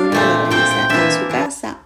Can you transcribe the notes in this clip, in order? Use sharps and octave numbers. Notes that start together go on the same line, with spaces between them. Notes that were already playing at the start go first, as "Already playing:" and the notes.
Already playing: D4 F5
A#2 A3 C4
A#2 A3 C4 G5
G5
E3 A#3 D4 E5
E3 D4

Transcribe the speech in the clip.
uno lo realiza en su casa